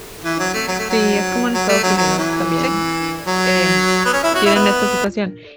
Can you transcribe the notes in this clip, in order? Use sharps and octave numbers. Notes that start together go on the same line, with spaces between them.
E3
F#3
A3
F#3
A3
F#3
F#3
A3
F#3
F#3
E3
F#3
B3
C#4
E4
F#4
E4
B3